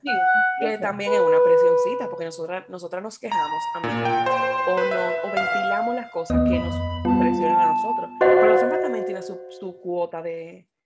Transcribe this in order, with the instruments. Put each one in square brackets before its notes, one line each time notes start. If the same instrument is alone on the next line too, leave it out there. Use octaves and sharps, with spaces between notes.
[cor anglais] F#5
[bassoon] B4
[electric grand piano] A#5
A#2
G5
C5
B4
E5
F5
[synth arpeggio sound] D#2 B3 D#5
[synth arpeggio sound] F2 [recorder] B5
[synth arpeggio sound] G3 B3 F4 [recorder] A5
[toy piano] F#4 C5 D5 D#5 F5 F#5